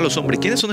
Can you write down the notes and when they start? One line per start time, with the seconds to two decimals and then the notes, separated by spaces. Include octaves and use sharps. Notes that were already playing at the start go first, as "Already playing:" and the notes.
Already playing: C#2 C3
0.24 F#2 C#3 F#3 C#4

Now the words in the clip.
los hombres. ¿Quiénes son